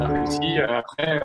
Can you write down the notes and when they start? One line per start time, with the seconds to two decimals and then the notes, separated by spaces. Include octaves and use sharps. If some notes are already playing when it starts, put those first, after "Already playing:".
Already playing: D2
0.08 D3
0.26 D3